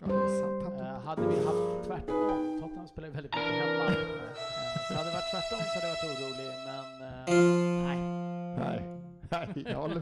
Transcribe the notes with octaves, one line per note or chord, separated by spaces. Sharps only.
G3 C5
G2 F3 A#3 G#4
D#4 G#4 B4
G5
E3 D4 A#4 A#5
E5 E6
F3 F4